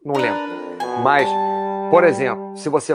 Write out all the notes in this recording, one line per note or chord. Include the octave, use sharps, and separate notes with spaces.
D4 A#4 B4
F2
B2 G#5
G3 A5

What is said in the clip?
Não lembro. Mas, por exemplo, se você